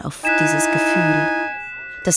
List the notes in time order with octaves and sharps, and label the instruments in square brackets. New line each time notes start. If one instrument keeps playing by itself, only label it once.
[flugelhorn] D#4 [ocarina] E4 [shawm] G#5 [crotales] F#6 B6 E7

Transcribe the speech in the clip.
auf dieses Gefühl. Das